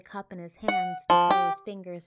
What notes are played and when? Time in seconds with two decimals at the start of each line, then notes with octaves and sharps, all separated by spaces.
0.68 F#5
1.10 F3
1.31 G4